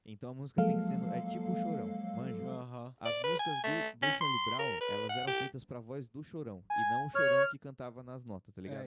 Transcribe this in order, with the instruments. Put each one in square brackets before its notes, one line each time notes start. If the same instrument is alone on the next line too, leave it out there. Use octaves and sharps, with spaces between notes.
[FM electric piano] F3 F#3 G#3 A#3 A4 F5
[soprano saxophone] D5
B4
G#5
A3
C#4
C6
A#4
B4
F#5
G4
[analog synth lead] G#5
[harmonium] C#5 [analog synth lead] F6